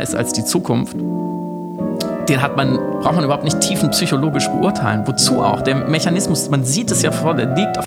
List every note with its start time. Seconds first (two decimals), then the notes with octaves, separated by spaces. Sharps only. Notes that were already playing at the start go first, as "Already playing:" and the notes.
Already playing: D5 E5
0.09 F#3 B3 D#4
0.94 F3 A3 D4
1.78 E3 G3 A#3 D#4 C#5 D#5
1.99 D5 E5
2.11 D#5
2.21 D5 E5
2.42 B4 C#5
2.63 D3 G3 C4 D#4 C5 D5
2.95 D5
3.05 C#5 D#5
3.48 E3 G#3 C#4 D#5 F5
3.79 E5
3.90 D#5 F5
4.33 E3 G#3 C#4 E4 E5 F#5
4.75 D#5 F5
5.18 C3 D#3 G3 B3
5.27 E5
5.39 D#5 F5
5.60 D5 E5
5.82 C#5 D#5
6.03 E3 G3 B3 D#4
6.87 A#2 F3 A3 C4 C#5 D#5
7.08 D5 E5
7.29 D#5 F5
7.51 E5 F#5